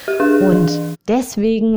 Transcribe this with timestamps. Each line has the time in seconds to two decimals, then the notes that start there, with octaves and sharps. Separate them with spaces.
0.08 G4
0.20 D4 G#4
0.52 E3